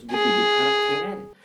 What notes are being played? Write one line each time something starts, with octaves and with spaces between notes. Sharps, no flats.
G#4